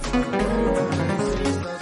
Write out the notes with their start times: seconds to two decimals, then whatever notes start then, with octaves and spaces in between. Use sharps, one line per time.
0.13 E3 B3
0.31 E3 G3
0.40 G#3
0.49 A#3
0.66 G3 C#4
0.80 G2 C#3
0.90 D#3
1.00 D#3 E3
1.09 G3
1.18 C#3 G#3
1.36 C#3
1.45 C#4